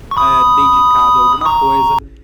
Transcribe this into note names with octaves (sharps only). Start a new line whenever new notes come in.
C#6
B5 D#6
D#6
A#5 C#6